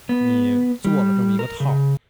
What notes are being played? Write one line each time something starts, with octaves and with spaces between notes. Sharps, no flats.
B3
G3
A#4
C#3